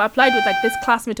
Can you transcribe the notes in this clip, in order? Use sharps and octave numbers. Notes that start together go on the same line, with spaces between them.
G5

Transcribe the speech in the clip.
I applied with like this classmate